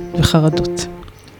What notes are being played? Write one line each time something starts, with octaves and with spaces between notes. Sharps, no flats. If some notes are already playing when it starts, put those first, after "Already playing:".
Already playing: F3
F3
F3